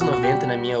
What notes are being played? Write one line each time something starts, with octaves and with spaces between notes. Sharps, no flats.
B2 F#4
F#4
G4
G3